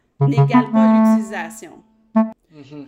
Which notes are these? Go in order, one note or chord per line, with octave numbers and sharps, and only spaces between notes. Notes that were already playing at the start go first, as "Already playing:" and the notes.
C#3
C#3
B3
A3
A3